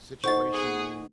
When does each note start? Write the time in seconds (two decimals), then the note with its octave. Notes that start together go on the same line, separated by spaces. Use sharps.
0.24 D#4 A4 C5 D#5 F#5 C#6 A6
0.53 B3 G#4